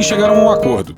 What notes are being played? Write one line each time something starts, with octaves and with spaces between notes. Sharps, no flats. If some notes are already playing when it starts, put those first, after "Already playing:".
Already playing: F#2 D#3
G#3 A#3
G#3 A#3
B3